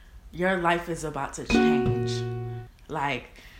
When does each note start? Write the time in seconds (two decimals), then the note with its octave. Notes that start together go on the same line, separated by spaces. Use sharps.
1.50 A#3 F#4 D#7
1.86 A#2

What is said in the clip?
your life is about to change. Like,